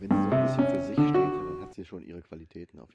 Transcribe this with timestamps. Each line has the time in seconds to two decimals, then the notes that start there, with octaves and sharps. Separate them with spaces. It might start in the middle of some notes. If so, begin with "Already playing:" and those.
0.11 G2
0.32 C3
0.59 C#4
0.97 D3
1.14 F#4